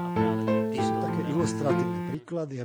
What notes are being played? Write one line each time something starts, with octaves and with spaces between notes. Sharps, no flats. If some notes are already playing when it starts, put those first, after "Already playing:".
Already playing: F3
A2 A4
A3 C5
A2 G4
F3
A2
F3 F4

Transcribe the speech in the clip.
a práve tieto... To sú také ilustratívne mm. príklady,